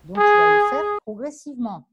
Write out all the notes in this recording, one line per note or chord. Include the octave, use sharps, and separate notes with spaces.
G#4